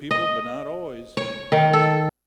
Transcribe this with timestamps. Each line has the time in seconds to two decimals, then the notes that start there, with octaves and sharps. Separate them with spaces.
0.11 D#5
1.17 C#5
1.52 D#3
1.73 A4